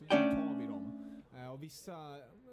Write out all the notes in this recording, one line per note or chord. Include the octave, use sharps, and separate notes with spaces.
A3 C#4 D4 D5 F#5 G5